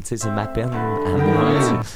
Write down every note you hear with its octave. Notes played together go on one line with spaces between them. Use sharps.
C4 E5
G2 D3 B4
B3 A#4 G5
A#3 B3 C#4 E4
A3 D#4 A4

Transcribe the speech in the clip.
tu sais, c'est ma peine à Mhm. moi, tu sais.